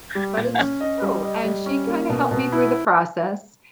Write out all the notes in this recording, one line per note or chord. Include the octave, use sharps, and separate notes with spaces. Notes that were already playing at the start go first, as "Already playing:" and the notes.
G3
A#2
C#4
D#5
G3
D#5
G3
C#4
A#3
B2
B2
E4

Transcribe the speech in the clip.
But it's true, and she kind of helped me through the process